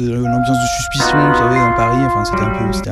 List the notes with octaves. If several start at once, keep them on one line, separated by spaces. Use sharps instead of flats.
F5
B3 D#4 F4 F#4
C6
F#3 G3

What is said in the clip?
l'ambiance de suspicion qu'il y avait dans Paris. Enfin, c'était un peu, c'était